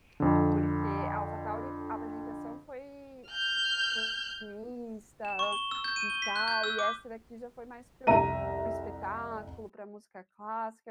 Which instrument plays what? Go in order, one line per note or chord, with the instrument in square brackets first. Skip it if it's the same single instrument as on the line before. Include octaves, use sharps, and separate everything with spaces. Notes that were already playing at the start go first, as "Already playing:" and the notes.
[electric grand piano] F2 D3
[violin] F6 G6
[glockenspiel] E7
C#6
G7
E6
G6
D#7
G7
B6
F#6
G6
E6
D6
[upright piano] C2 F2 E5 A#5 D#7